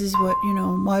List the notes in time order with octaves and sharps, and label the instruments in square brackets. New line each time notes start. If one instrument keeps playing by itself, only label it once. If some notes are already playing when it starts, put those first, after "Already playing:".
[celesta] C6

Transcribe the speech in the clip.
is what, you know, my